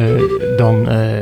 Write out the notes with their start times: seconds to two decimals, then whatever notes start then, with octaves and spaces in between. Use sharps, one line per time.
0.07 A4
0.18 G4
0.29 G4
0.40 B4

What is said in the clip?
dan,